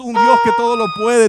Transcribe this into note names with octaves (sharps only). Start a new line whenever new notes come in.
A#4
D#6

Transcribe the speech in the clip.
un Dios que todo lo puede,